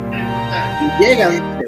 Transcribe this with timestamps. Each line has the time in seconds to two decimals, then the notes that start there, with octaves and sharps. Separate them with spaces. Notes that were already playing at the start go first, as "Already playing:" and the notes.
Already playing: C2 A#2 G3
0.18 G5 A#5
0.80 D#2 D#3 G3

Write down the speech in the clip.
y llegan de